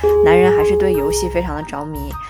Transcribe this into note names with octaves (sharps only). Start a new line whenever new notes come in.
G#4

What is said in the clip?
男人还是对游戏非常的着迷。